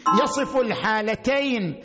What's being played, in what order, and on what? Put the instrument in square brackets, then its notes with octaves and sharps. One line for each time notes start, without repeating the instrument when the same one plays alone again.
[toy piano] D4 D#4 C6 E6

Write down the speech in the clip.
يصف الحالتين